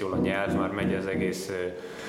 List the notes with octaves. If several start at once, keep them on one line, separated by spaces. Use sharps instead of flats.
F2 D#3 F#3 B3 D4
F2 D#3 F#3 B3 D4
F2 D#3 F#3 A#3
F2 D#3 F#3 A#3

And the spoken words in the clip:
jól a nyelv, már megy az egész